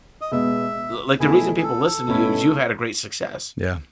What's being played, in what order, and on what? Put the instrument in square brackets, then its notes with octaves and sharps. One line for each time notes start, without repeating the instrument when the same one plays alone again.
[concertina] D#5
[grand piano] B2 G#3 B3 [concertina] E5
[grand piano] B2 A3 E4 [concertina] G#4
[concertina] G#4
A4
[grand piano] B2 A3 C#4 E4